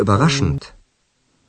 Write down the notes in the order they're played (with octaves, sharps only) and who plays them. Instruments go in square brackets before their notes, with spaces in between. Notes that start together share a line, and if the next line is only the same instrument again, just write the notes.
[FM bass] C#3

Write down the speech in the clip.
überraschend.